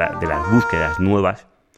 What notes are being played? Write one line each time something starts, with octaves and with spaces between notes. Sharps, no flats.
D4
G4
D#4
F4
A#4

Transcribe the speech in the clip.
de las búsquedas nuevas